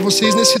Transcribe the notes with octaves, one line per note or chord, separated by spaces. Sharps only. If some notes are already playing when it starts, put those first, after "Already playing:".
Already playing: C3 E3 G3
C5